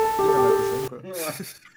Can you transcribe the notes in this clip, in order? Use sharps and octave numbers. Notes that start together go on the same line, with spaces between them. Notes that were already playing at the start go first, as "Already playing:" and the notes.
Already playing: A4
G4
A4
G4
A4